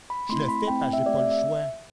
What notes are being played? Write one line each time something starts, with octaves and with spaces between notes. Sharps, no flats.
B5
A3 C4 E4 C6
B5
A3 C4 E4 G5
G5
E5
A3 C4 G4 D5
E5
E5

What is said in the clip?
je le fais parce que je n'ai pas le choix